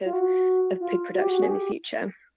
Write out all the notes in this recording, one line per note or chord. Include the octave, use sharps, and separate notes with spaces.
F4
F#4
F4
F#4
G4
F#4
G#4
G4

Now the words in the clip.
of of pig production in the future.